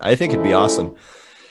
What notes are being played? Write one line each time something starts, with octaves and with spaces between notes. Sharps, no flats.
F2 G#3 A3 C#4 E4